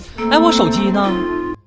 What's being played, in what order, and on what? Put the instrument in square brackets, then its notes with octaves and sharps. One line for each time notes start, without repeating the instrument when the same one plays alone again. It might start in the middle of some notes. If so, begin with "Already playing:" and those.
[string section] A3 C4 [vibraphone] A#3 E6 [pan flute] A4
[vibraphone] D#4 [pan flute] F4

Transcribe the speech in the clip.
哎，我手机呢？